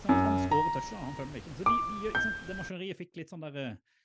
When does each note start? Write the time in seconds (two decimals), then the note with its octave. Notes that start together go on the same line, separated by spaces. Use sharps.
0.09 F#2
0.51 A#5
1.66 D6
2.15 G6